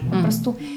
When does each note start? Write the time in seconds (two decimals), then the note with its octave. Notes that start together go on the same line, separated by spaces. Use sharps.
0.01 B2
0.06 E3
0.11 A3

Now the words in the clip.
Po mhm. prostu